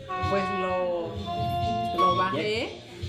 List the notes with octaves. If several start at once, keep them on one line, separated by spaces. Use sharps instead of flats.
F#4
F4
C#6